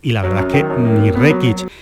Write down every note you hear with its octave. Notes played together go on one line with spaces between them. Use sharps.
F#3
F#2
D#3
F#2
A#3
A#3
B3
F#3
F#3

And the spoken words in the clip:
y la verdad es que ni Rekic,